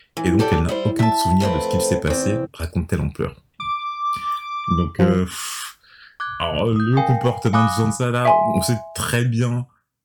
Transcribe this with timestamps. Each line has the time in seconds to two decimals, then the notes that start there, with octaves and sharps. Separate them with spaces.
0.17 E3
0.39 F#4 G4 A4 B4 D5
0.69 G3 E4 C5
0.99 E5 A5
1.40 F2 A3 C4 B4
2.07 E2 C4
3.60 D6
4.99 F3
6.20 D6 F#6 G#6
6.76 D#6 G6
6.97 A#4 F5 G5 G#5
7.53 F5 G#5 B5 D6 D#6 F#6
8.25 E5 G#5 C6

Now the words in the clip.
et donc elle n'a aucun souvenir de ce qu'il s'est passé, raconte-t-elle en pleurs. Donc, euh, Alors, le comportement de Sansa, là, on sait très bien